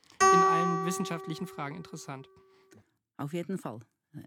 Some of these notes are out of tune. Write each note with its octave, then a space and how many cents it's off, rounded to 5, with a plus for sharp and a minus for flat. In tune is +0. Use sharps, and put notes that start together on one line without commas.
G4 -40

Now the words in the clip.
in allen wissenschaftlichen Fragen interessant. Auf jeden Fall.